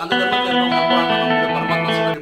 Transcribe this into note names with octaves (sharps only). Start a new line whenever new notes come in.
B3
B3
B3
E4
B3
A3
A4
E3
E3
A3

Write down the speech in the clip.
அந்த தர்மத்தில் இருக்கவங்க நம்புறாங்களா நம்பல பரமாத்மா சொல்றாரு